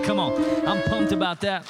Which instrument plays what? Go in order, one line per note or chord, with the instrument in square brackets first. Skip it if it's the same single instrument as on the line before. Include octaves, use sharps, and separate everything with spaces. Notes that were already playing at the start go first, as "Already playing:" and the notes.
Already playing: [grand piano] D4 [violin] C5
[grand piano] E4
D#4
E4
[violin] C#5
[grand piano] D#4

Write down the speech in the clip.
Come on. I'm pumped about that.